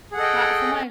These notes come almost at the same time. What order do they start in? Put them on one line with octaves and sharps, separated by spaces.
G#4 F#5 A4 D#5 G5